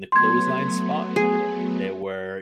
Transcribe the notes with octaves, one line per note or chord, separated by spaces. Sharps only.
F#3 A3 B3 C6 G#6
G#4